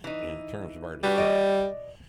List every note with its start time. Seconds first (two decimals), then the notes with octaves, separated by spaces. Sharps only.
0.04 E3 D#4
1.04 G3 D4 F#4 B4
1.18 D5 D#5